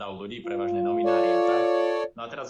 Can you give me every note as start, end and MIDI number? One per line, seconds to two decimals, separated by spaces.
0.46 2.08 65
1.05 2.03 69
1.05 2.03 73
1.05 2.03 74